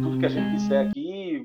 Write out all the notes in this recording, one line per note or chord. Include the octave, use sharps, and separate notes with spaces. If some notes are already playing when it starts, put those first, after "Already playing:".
Already playing: C3
G#3